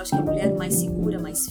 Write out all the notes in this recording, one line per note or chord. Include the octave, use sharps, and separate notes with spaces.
D#2 D3 F3 G#3 G5
D#5
F1 F2 D3 G3 D5
F1 F2 D3 G3
A#1 G#2 F3 G#3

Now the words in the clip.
acho que a mulher mais segura, mais